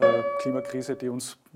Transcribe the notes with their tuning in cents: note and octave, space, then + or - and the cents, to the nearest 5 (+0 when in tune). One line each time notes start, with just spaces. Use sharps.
C#5 +45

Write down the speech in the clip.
äh, Klimakrise, die uns